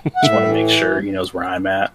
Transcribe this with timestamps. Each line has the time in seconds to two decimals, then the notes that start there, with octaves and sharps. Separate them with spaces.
0.16 F#5
0.22 A2 E5
0.45 E3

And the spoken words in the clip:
just want to make sure he knows where I'm at.